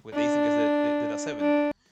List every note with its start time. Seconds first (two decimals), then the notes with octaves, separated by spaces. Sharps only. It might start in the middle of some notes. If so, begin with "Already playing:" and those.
0.13 D4
1.40 D4